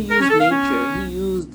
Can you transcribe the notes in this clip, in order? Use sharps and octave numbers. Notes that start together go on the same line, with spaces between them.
A#4
C#4
A4
F5
C#4